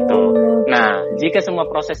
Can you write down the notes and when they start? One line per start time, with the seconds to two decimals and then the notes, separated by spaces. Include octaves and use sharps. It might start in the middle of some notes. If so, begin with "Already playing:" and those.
Already playing: B4 C5 D5
0.13 A4
0.35 D5